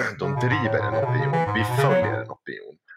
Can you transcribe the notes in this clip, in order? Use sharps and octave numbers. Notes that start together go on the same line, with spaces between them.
C#3
B2
G#2
A2
G#2
A2
C#3
B2
C#3
E3
G#2
G#2
B2
C#3
F#3
G#2
A2